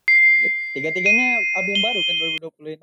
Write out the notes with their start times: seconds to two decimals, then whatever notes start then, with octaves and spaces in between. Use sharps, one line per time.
0.08 C7
1.06 D#7
1.75 G7